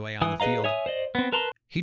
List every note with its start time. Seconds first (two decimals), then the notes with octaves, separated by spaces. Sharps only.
0.22 E3 G#5 D#6
0.40 G#4 B4 D#5 F5 A#5
0.64 C#5 E5 G#5 D#6
0.86 C5 D5 D#5
1.15 B3 C4
1.32 A#4 B4 A5 A#5 C6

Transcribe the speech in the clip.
way, on the field. He